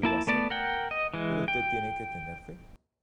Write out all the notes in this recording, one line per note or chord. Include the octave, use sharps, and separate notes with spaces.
A#3 E4 A5
A3 B3 D5 A5
A#4 F#5 G5
D#5
E3 G#3
G5